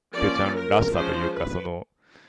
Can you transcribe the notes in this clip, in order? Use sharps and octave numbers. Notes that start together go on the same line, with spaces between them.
F3 A#3 C#4 D5
A#4
F3 G#3 C#4 C5
B4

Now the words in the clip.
てちゃんらしさというか、その、